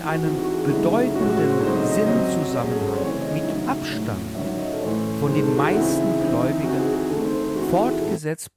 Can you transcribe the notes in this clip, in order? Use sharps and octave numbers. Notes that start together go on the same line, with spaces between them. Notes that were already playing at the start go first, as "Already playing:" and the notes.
Already playing: E3 D#4
F#4
E3 C4 D#4 F#4
F#4
G#4
F#4
C#3 F#3 A3 D#4 E4
A2 G#3 C#4 F#4
F#4
C5
C#3 F#3 A3 C4 D#4 C5
D#5
D#5
C3 F#3 C4 D#5
C3 F#3 C#4
G#4
A4
C5
C#3 E3 A3 C4 C#5
D#5
C#3 F#3 A3 D#4 E5
A2 F#3 C#4
D#3 F#3 C#4 E5
D#5
A4
A2 E3 A3 C#4 C5
D#3 G#3 D#4 C5
A4
F#4
C#3 E3 C4 D#4 E4
E3 C4 D#4
E3 C4 D#4 F#4
G#4
G#4
D#3 A3 C4 D#4 A4
C5
C5
E3 C4 D#4 F#4
E4
G#4
A4
A2 G#3 C4 A4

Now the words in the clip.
einem bedeutenden Sinnzusammenhang mit Abstand von den meisten Gläubigen fortgesetzt